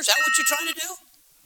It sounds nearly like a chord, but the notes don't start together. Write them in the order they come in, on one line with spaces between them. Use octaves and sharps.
F7 E7 A#6 E6